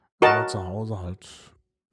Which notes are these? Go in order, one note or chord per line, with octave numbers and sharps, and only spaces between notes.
F#4 A#4 D#5 A5